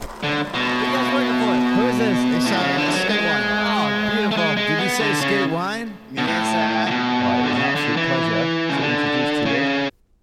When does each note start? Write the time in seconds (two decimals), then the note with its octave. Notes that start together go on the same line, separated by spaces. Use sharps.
0.23 D3
0.54 B2
2.46 A2
2.61 C#3
2.78 D3
2.88 E3
2.92 F#3
3.09 G#3
4.31 A3
4.37 G#3
4.57 G#3
4.79 B3
5.00 D3
5.21 C#3
6.18 B2
6.27 A2
6.87 A2
6.91 B2
7.45 D3
7.55 C#3
7.75 D3
7.97 E3
8.69 C#3
8.82 D3
9.46 C#3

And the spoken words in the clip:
Who you guys working for? Who is this? It's uh, it's skate wine. Oh, beautiful. Did you say skate wine? Yes, sir. Right, it is an absolute pleasure to introduce to you